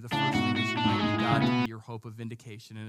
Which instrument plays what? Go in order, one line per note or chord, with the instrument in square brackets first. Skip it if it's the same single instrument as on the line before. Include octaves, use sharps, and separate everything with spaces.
[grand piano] A2 C#3 [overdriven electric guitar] D4
[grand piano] G#2 B2 [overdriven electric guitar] F#4
[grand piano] A2 [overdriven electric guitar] F#4
[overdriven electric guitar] D4
[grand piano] G#2 [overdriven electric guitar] F#3
[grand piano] G#2 [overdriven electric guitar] G#3
[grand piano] A2
[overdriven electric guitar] G#3
[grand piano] C#3
[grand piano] B2 [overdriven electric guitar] B3